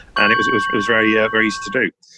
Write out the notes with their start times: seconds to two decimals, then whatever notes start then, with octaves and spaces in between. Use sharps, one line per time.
0.16 C#6 G6 F#7